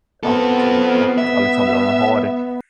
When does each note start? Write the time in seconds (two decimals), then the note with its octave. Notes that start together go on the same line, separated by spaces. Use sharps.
0.23 B3 C4 A4
1.18 E5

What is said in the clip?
att, att Alexander Arnold har